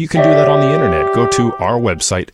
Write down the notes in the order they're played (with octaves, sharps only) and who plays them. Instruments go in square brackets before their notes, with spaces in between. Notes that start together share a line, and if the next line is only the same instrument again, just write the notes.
[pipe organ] G4 [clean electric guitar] C#5 D5 E5